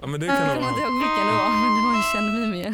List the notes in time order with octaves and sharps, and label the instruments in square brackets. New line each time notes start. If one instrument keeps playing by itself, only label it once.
[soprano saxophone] C#4
C6
[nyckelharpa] D#4
E5